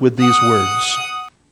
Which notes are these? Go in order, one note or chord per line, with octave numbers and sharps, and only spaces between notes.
F#5 D#6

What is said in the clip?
with these words